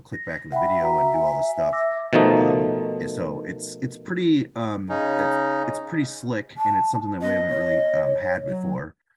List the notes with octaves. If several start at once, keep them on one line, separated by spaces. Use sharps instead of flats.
A#6
E5 F#5 G5 B5
F#4 A#5 B6
G#5
D6 E6 A#6
B2 D#3 F3 A3 D#4
C#3 C#4 D#4
A5
B3 D#5
C#5
F#3